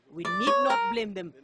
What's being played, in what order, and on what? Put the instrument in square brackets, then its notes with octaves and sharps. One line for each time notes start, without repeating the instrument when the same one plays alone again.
[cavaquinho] D5
C#5
A#4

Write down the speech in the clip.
We need not blame them.